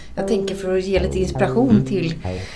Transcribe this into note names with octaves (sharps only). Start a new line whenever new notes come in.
G3
C#2
C3
F#2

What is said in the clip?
Jag tänker för att ge lite inspiration Mm. till,